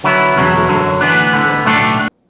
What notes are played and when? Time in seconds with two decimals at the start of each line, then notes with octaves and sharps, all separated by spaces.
0.04 D3 F#3 B3 E4
0.36 E2 B2 F#3
0.69 F#2 D3 F#3
1.01 E3 B3 D4
1.32 D2 D3 B3
1.65 B1 A2 A3 D4 A4